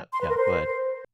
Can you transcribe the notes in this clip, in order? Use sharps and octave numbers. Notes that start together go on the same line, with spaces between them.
C6
B4
A#4
C5